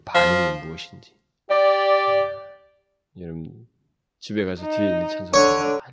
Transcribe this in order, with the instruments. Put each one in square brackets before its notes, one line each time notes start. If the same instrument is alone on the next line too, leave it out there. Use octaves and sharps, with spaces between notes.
[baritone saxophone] F3
[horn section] G4 D5
[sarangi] D#4
[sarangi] D3 [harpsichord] C#5